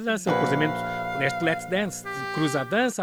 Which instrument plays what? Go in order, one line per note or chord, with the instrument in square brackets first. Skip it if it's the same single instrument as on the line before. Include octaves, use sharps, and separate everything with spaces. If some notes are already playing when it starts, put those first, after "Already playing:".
[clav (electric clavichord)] A#1 [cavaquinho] E4 F#4 B4 [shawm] F5
[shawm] G4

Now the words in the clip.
dança, Sim. o cruzamento deste Let's Dance, cruza a dança,